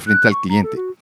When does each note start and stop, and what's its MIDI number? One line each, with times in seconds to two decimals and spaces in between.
0.06 0.26 90
0.31 0.43 85
0.49 0.60 82
0.63 0.74 69
0.76 0.90 66